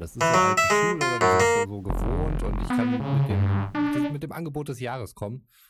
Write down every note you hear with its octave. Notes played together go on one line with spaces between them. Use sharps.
E3
F#3
E5
G#3
F4
F#2
A#3
F1
B3
C#3
G2
D4